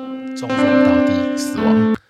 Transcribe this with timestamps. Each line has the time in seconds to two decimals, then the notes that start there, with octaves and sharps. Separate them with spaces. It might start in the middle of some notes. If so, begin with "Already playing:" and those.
Already playing: C4
0.50 C4
0.58 D4
0.68 C4
1.58 A3